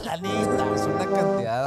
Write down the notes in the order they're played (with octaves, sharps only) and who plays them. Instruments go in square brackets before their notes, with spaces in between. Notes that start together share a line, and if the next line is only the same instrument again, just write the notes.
[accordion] E2 G4 [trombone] G#2
[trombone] G3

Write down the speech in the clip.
lanita, Es una cantidad